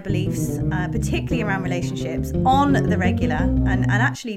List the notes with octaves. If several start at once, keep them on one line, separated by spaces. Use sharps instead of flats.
A2 D#3
B2 E3
D#3
B2 D3
C#2 D#3
B2
C#2
B2
D2 E3
C3
C3
C3
C3
D2
G1 F3
G1 F#3
C#3 F#3
F#2 F3
F#2 A#3
G1 B3
B1 C4
B2
B2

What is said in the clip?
beliefs, uh, particularly around relationships, on the regular and, and actually